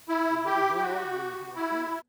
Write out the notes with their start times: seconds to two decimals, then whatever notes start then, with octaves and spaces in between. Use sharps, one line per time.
0.09 E4
0.46 G4
0.76 G4
0.82 F#4
1.55 E4